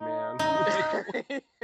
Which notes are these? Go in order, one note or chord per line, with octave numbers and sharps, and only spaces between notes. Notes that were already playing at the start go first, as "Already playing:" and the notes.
Already playing: D#4
D#4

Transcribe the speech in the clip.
man."